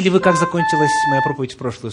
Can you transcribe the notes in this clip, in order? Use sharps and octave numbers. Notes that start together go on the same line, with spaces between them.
C5
A5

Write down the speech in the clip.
ли вы, как закончилась моя проповедь в прошлую